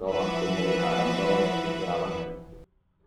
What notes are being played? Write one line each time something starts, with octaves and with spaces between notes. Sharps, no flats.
E3 F3 B4 E5 F#5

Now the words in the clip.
Orang agama haram, orang medis kerawan hari itu.